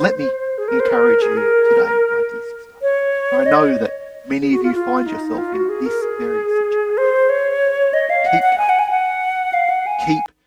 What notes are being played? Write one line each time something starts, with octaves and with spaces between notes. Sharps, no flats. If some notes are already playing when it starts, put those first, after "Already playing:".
Already playing: C5
G#4
A#4
C5
A#4
G#4
A#4
C#5
D#5
C#5
G#4
F#4
F4
F4
D#4
F4
F#4
G#4
A#4
G#4
C5
C#5
D#5
F5
F#5
F#5
G#5
F#5
G#5
F#5
F5
F#5
G#5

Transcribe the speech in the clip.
let me encourage you today, my dear sister, for I know that many of you find yourself in this very situation. Keep going. Keep